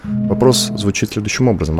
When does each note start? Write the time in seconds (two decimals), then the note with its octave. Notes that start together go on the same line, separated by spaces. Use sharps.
0.04 G#3
0.11 B2
0.18 B3
0.24 A3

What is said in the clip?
Вопрос звучит следующим образом.